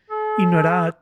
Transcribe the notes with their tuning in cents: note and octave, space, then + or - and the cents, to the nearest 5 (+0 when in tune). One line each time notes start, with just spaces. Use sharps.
A4 -40